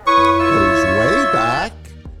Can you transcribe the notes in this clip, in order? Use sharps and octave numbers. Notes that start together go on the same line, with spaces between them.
E4 B4 C#5 C#6 D#6
F4 E5 E6